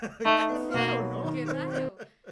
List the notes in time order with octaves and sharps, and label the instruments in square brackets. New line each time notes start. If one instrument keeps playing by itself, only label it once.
[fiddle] A3 [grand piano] D#4
[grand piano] B3
[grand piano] B2 [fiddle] A#3
[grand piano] F#3
D#3
C4
C4